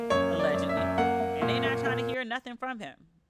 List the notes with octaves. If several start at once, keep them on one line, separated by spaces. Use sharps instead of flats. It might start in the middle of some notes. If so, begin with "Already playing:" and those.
Already playing: A#3
F#2 C#5
F#2
D5
F#2
E5
F#2
A#3 F#5
A#3
A#2
A#3
A#2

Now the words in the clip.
allegedly, and they're not trying to hear nothing from him.